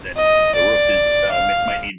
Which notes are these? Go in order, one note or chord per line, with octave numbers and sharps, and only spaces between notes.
D#5
D5
F5